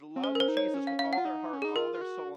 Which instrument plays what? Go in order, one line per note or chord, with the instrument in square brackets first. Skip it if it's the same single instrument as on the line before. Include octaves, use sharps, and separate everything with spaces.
[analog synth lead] C4
[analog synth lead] C#4 [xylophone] C5
[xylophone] A#4
C5
[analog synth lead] D#4
[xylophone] C#5
[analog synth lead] C#4
[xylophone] F5
[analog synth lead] C#4 [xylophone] F5
[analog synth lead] F4 [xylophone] F#5
[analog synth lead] D#4
C#4
[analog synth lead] D#4 [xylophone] G#4
[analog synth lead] F4 [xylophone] A#4
[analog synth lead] F4
F#4